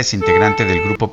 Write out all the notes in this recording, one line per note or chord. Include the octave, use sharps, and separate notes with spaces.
A4
A4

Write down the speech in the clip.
es integrante del grupo